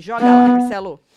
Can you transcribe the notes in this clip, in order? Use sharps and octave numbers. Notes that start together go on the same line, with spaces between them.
B3